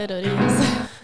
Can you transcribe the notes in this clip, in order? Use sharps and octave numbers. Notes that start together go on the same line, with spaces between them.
C2
D2 G#2 B3